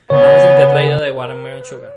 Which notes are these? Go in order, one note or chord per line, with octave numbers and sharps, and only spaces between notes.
C#3 B3 C#5